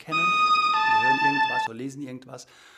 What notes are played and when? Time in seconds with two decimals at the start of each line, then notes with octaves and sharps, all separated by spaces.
0.12 D#6
0.76 A5